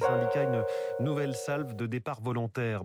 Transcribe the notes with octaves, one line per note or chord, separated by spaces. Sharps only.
A#4 C5 C#5 F#5